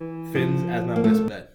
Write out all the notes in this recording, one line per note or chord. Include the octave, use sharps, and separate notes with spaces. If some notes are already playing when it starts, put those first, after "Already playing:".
Already playing: E3
F3
A#3
A3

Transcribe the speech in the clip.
Fins as my best bet.